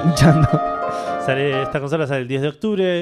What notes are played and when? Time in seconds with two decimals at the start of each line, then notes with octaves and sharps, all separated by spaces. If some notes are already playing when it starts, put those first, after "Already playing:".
Already playing: D5 F5 G#5
0.14 D#5
0.23 F5
0.32 D#5
0.41 F5
0.49 D#5
0.57 F5
0.66 D#5
0.74 F5
0.82 C5 D#5
1.06 G#2 F3 D5 F5
1.52 D#5 G5